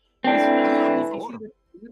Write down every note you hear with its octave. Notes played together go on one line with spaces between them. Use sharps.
E3 A3 C4 D4